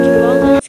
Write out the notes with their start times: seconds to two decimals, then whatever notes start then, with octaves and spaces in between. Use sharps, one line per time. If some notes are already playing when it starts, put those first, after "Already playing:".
Already playing: F3 A#3 C#4 F4 C#5
0.15 A4
0.42 C#4